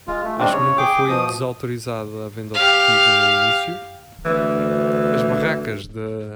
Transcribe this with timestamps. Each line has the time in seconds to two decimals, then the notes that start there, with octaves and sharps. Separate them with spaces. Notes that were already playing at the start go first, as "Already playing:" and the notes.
0.08 G#3 F4
0.24 A3
0.39 D#3 G3 A#3 C4 D4
0.52 C#3 C#5
0.78 G#4 G5 D6
1.09 B2 F3 D#6
2.54 G4 F5
4.26 D2 E3